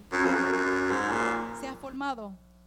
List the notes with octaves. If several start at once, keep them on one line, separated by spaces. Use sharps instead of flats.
F#2
F2
F#2
F#2
G#2
A#2